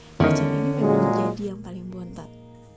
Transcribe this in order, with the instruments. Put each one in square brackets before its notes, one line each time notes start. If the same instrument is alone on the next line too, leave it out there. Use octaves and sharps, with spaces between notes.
[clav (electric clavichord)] E2 D#3 [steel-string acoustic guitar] D3 C#4
[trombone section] A#2 F#3 G#3